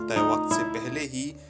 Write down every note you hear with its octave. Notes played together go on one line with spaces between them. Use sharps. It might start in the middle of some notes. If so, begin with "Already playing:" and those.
Already playing: A3 F4
D#4
E4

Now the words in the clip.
तय वक्त से पहले ही